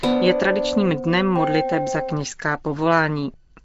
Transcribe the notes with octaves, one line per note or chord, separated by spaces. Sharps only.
B3 D4 C5
C4 G5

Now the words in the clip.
je tradičním dnem modliteb za kněžská povolání.